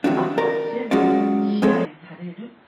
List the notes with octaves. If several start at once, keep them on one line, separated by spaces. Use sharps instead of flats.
C3 D#3 F3 F#3 D4
A#4 D5 A#5
F#3 G#3 C#4 F4 F#4 D5
F2 F3 G#3 C4 A4 C#5